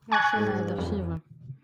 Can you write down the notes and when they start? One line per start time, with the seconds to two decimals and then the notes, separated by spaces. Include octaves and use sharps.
0.12 G#5 C#6 F#6 G#6
0.78 F2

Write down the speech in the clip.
La chaîne d'archives,